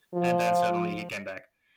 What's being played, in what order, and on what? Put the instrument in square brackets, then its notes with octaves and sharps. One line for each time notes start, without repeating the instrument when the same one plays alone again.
[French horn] F3